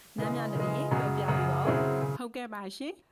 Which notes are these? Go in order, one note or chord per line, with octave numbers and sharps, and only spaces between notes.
C#3 E3 G#3
C#3 E3 G#3
F#2 C#3 F#3
F#2 C#3 F#3
C#3 F#3 C4 E4 G#4
C#3